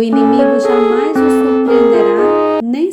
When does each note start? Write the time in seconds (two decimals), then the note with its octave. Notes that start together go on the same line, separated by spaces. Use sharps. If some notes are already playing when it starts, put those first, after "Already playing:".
0.13 C#4 A4
0.39 C#5
0.65 G#4 A4
0.90 F#4
1.16 C4 A4
1.41 C4
1.67 G#4 A#4
1.94 F4
2.19 D#4 G#4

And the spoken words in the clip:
inimigo jamais o surpreenderá, nem